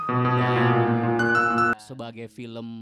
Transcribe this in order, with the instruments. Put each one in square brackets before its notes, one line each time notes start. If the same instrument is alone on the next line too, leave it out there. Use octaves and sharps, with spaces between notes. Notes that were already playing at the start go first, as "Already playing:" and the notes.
Already playing: [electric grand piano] D#6
B2
B2
B2
A#2
A#2
A#2
A#2
A#2 F#6
A#2 E6
A#2
E6